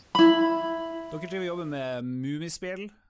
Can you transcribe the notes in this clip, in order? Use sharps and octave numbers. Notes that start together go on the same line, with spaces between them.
E4 B5